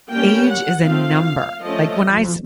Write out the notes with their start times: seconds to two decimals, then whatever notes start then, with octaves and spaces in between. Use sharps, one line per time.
0.10 G3 A#3 C#4 G5
0.48 F#5
0.86 F3 A3 C4 F5
1.63 F3 A3 C#4 D#5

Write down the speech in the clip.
age is a number. Like when I, mm-hmm.